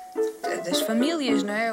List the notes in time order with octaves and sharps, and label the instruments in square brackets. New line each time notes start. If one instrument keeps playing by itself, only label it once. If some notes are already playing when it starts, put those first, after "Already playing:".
Already playing: [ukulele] F#5
E4 A4
F4 G#4 B4 F5
E5
D4 F4 G#4 D5
D#5
D5
F4 G#4 B4
C#4 F4 G#4 B4 D#5
D#5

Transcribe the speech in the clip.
de- das famílias, não é?